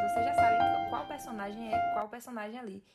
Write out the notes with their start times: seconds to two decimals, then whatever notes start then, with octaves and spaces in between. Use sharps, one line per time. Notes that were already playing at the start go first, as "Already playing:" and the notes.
Already playing: F5
0.16 F5
0.38 F5
0.60 G5
1.73 F5